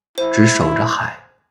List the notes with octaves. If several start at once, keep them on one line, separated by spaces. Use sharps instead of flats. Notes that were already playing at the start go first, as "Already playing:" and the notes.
E4 C5